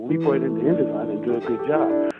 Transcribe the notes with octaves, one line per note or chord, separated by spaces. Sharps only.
E3
A3
A3
D4
G4
A4
G4
E4
D4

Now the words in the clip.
to leap right into InDesign and do a good job.